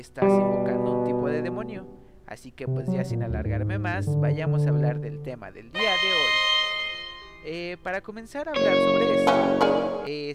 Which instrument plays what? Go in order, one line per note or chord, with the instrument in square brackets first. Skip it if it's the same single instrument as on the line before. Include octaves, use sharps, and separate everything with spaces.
[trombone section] B2 [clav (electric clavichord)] G3
[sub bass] C3
F#3
A#2
D2
G#2
G2
D3
D3
[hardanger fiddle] D#5 C6
[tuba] F#1 [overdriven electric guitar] C#5
[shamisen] E3 C#4 G4
D#3 G#4 D5